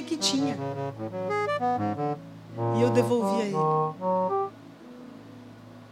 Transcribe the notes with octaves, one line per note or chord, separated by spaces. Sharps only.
G3
D3
C#3
C#3
A2
F#3
G#4
D5
B3
G#2
D3
A#2
G3
D#3
F#3
G4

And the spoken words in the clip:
que tinha, e eu devolvi a ele.